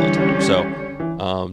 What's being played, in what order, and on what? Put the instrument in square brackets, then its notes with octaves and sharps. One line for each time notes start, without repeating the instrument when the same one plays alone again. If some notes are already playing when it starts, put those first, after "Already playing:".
Already playing: [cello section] D3 G3 C#4 G4 C#5 [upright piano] E3
[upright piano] E3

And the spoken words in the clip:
the time. So um,